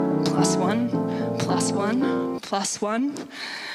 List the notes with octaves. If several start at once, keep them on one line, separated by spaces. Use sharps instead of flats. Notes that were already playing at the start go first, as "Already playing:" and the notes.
Already playing: D#3 F#3 A3 C#4 E4
D#3
F#3 A3 C#4 E4
A#2
F3 A3 C4
A#2
F3 A3 C4
G3
C4 F4 A#4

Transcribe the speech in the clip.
plus one, plus one, plus one.